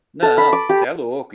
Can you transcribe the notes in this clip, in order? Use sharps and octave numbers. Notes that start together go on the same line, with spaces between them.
A4
B5
D6
G4